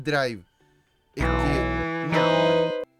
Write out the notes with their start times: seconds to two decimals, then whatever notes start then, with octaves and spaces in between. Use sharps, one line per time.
1.20 B1 E3
2.12 E3 D#4 B4 C5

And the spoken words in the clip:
Drive. Es No. que, no, pues, man.